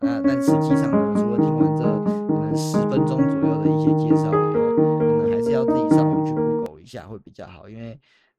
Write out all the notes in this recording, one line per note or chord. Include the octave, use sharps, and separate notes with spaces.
C#4
C#4
D#3
C#4
G#3
G#3
D#3
D#3
G#3
G#3
D#3
D#3
G#3
D#3
C#4
D#3
D#3
D#3
D#3
G#4
A#3
D#3
A#3
A#3
A#3
D#4
D#3
D#3
A#3